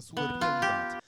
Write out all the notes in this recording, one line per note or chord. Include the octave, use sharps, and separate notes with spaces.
B3
F4
G4